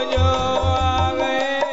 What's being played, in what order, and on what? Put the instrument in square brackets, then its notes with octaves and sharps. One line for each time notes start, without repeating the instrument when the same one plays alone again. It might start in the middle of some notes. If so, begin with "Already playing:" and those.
Already playing: [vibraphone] F4 G4 B4
C5
[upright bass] F2
[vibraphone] C5
[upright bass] G2
[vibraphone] A4
[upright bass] F2 [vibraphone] D4
[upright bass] E2
[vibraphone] F4
[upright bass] F2
[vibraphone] E4
D4
C4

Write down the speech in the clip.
जो आ गए